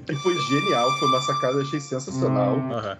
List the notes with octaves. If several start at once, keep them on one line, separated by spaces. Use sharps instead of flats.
D6
C3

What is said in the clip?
Que foi genial, foi uma sacada, eu achei sensacional. Uhum.